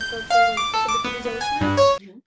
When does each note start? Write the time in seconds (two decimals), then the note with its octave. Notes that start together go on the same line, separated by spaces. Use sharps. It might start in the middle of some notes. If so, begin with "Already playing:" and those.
0.01 G6
0.30 F5
0.57 D6
0.74 A4
0.88 D6
1.05 B3
1.25 B3
1.41 G#5
1.61 G2
1.77 C#5